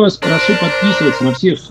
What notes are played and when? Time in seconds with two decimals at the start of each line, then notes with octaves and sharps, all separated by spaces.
0.22 D4 A#4 C5 A#5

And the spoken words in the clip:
вас прошу подписываться на всех